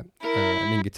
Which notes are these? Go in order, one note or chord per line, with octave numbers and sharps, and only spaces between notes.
E4 A#4